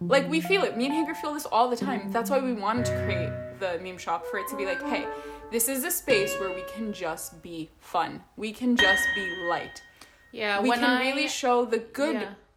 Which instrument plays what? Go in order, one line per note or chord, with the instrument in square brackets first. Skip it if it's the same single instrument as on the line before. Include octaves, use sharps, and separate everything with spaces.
[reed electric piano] F3
F5
A5
G3
[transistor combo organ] F#2 B2 [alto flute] D#5
[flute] B4
C6
C#4
G6
D4
A4
[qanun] C#5
[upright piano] A#6 G7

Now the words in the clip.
like we feel it me and hager feel this all the time that's why we wanted to create the meme shop for it to be like hey this is a space where we can just be fun we can just be light yeah, we when can I, really show the good Yeah.